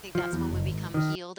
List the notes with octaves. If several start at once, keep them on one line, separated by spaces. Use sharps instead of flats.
F3
E2
F#1
G#1
D#3